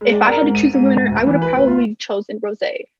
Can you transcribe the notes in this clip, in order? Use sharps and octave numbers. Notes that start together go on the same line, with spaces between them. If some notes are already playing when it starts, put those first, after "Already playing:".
G#3
D5
A#4
G#2
D#7
G#2
G#2
D2
E3
B4
D2
F4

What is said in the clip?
If I had to choose a winner, I would have probably chosen Rosé.